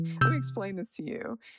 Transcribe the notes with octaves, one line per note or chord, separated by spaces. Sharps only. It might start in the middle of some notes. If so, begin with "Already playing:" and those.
Already playing: E3
C3 E6 G6